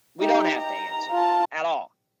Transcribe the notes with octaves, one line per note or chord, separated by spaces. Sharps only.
D#4 G4
A#5
F4 A5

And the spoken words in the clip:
We don't have to answer at all.